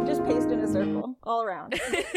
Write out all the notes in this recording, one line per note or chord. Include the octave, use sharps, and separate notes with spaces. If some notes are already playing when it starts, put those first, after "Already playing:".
Already playing: D#2 D#3 C4 F4 G#4
F4
D#4
G#2 D#3